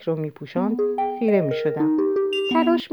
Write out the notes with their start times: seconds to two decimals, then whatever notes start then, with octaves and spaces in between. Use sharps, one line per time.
0.56 B3
0.79 G#4
0.98 G5
1.28 D#5
1.51 A#4
1.80 D#4
1.98 G4
2.16 G4
2.33 F7
2.51 B3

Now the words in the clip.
رو میپوشاند خیره می‌شدم. تلاش